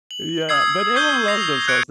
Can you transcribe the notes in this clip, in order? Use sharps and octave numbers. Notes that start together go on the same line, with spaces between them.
F#7
D#6 E6 G#6 C7
C#6 D#6 G6 C7 D#7 G7
A#6 C7 F7
F#6 G#6 C#7 D7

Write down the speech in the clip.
Yeah, but everyone loves themselves.